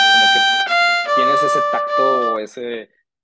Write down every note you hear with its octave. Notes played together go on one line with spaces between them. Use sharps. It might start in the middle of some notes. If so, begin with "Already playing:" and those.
Already playing: G5
F5
D5
D5